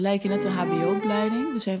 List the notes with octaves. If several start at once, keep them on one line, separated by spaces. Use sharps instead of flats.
D3 G3 B3 G#4
G4
A4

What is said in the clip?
lijken net een HBO-opleiding. We zijn